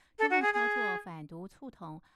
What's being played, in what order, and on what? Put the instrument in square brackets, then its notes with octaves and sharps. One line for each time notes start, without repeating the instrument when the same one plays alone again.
[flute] A4
F#4
G#4
G#4